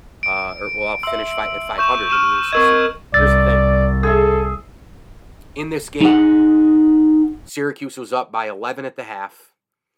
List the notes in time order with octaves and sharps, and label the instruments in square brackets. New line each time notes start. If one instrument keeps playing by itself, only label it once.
[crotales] D7
[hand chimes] E5 C6 [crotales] E6
[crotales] C#6 G6 E7
F6 D#7 E7
[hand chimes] C4 A#4 D#5 [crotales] C#6 E6 G#6
[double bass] C2 [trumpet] D5 [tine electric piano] E6 A6
[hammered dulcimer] G#4 E5 [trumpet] A4
[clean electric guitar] D#4 G#4 F#5